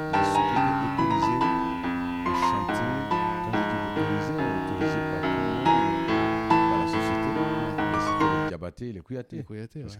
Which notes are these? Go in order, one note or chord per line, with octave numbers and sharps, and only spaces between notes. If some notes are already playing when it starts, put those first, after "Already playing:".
Already playing: D#3
G2 G5 A5
G#5 A#5
C#3 G5 A5
E3 B5
A#5
A5 B5
F2 A5 B5
F2
F3 C6
B5
A#5 C6
G#2
F3 A5 B5
G#2
D#3
F#2
D#3
F#2
E3 G#5 A#5
A2
E3 A5 B5
A2
D#3
G#2
D6
C#6
D#3 A#5 C6